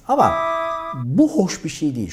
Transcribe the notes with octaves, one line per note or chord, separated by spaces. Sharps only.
E4 D6 D#6